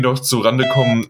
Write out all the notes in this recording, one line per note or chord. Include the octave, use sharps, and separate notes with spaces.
E5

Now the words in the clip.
noch zu Rande kommen,